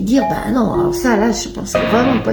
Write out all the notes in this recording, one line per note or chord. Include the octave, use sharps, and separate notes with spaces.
E5 G#5
F4
F2 A2 A#3 C5 D#5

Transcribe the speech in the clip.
dire bah non alors ça là je pense que vraiment pas